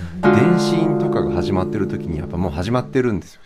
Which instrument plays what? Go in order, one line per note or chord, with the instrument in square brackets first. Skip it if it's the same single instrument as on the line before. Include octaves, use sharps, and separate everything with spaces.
[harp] D3 G#3 F4 F#4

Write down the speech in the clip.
電信とかが始まってる時にやっぱもう始まってるんですよ。